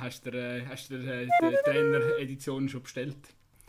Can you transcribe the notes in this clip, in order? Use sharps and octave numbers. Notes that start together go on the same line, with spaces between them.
F5
E4
C#5
D5
A#4